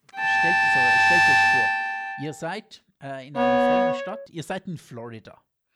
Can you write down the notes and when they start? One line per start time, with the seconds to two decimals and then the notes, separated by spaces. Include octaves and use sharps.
0.18 G5 A5
3.37 B3 C#5